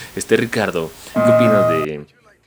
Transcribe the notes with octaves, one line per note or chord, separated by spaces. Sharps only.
A#2 D#5